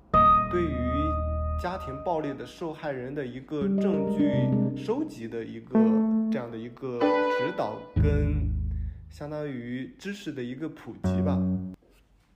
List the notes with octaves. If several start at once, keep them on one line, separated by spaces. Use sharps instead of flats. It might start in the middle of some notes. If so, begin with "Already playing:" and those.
D#1 D#5
G3
D#5
A#4
G#3
D4
C3
G#3
A3
D4 G4 A4 B4
G#1 D#2 G#2
F#2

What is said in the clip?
对于家庭暴力的受害人的一个证据收集的一个这样的一个指导跟相当于知识的一个普及吧。